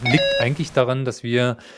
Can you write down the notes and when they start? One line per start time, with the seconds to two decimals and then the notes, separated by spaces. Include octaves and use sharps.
0.06 F#5
0.12 F5
0.17 C#5